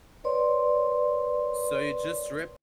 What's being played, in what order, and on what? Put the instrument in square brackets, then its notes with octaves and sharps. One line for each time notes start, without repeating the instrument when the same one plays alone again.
[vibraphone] A#4 B4 C#5 D5 C6